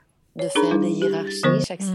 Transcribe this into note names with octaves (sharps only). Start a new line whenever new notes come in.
C#5
D4 D#4 G#4 A#4 A#5 B5
G3 D4 E4
G4
A6
D3 F3 B3 A#4 C5 C#6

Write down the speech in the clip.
de faire des hiérarchies, chaque mmh.